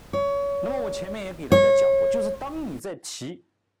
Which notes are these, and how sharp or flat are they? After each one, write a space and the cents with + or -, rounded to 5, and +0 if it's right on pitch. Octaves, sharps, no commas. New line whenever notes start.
C#5 +25
C#5 -30